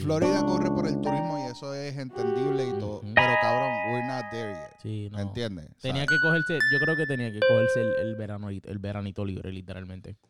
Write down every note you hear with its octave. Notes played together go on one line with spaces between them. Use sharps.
C#2 D4 A5 C#6
D5 G5 A#5
F#4 G4
D#5 G#5 A#5 B5
F#6
A6
C5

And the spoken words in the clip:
Florida corre por el turismo y eso es entendible y todo. Pero cabrón, we're not there yet. Sí, no. ¿Entiendes? Tenía ¿Sabes? que cogerse, yo creo que tenía que cogerse el, el, verano, el veranito libre, literalmente.